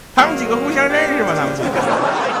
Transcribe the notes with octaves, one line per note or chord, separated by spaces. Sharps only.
G#2 D#3 F#3 A#3
A2 F3 A#3 D4 G4
C#3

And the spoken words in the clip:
他们几个互相认识吗？他们几个？